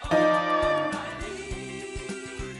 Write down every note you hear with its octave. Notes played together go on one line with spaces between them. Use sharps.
F3 D#4 D5